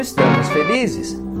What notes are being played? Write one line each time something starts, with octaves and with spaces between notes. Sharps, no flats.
D3 F#3 A#3 C#4 C5
C#5
D5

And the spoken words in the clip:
estamos felizes.